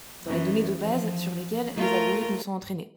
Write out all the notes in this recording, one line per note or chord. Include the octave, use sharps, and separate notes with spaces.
F#2 E3
F3
A3 F4 A#4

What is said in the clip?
dans les données de base sur lesquelles les algorithmes sont entraînés.